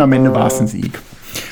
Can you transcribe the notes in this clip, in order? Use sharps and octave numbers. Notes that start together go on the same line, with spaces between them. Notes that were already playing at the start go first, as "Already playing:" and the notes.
C3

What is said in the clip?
Am Ende war es ein Sieg.